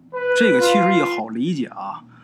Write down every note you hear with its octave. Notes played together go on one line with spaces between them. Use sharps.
B4
F4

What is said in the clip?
这个其实也好理解啊，